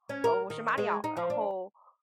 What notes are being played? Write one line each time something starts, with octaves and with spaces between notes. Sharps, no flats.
C#4
A#4
D#3
G#3
D#4
F3
D4